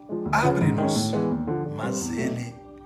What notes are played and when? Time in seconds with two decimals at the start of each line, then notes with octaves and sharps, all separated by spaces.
0.09 F3 G#3
0.26 D2
0.43 C#3 F3
0.61 G#2
0.78 D#3 G#3 C#4
0.96 A2
1.13 E3 G#3 B3
1.30 D#2
1.47 D3 F3
1.65 D3
1.83 G3 C4
2.00 E2
2.17 B2 F#3 A3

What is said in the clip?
abre-nos. Mas ele